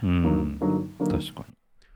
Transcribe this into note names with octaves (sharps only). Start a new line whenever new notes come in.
G2 D3 F#3 A#3 D#4
G2 D3 F#3 A#3 D#4
D3 F#3 A#3 D#4